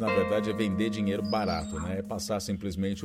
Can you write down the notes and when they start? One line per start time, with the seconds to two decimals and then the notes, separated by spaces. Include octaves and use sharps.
0.07 G#3 A#3 C5